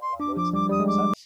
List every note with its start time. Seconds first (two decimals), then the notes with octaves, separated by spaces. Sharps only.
0.02 C6
0.20 D4 D6
0.37 F3 D6
0.53 G3 D6
0.69 G3 D#6
0.80 G#3
0.87 D6